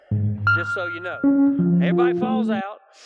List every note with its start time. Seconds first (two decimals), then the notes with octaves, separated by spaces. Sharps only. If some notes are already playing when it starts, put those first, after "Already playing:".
0.11 G#2
0.47 F6
1.24 C#4
1.59 F3
1.92 F4
2.22 A3